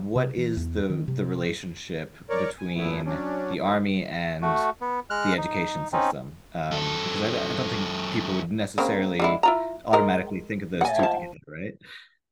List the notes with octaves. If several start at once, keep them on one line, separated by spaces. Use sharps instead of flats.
C3
E3
E2
D#3
C3
A#4 C#5 D5
G#5
F#2 A#2 A3 B3 E4
F#3 C#4 D4
F#3 A#3 E4
A3 F#4
B3
G#3 F6 F#6
D#4
C4 C#4 D#4
F#2 A4
C#3 A#3 C4
D3 G#3 E4
E4 F4 A#5
G#3 A#4
F#5 G#5
F3 A5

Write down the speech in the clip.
What is the the relationship between the army and the education system? Um, because I, I don't think people would necessarily automatically think of those yeah. two together, right?